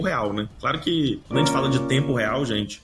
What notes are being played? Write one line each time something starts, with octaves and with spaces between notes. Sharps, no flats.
A#3 C#4 F4 D5